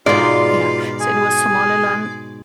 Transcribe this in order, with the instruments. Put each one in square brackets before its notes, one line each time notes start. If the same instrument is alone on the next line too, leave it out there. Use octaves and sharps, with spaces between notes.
[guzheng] G#2 B2 [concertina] F4 F5 [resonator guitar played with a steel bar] D5
[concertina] G#4 G#5